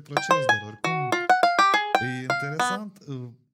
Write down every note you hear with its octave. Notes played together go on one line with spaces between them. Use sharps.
G5
C5
G#5
F#4
F4
F#5
F5
G4
G#4
G5
F5
B3